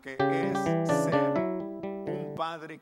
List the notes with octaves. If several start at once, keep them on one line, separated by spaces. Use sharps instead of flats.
C#3 G4
G3
G4
E3
C#3 D4 D5
C#3 D4 D5
F#3 E4 E5
G3
G3
D3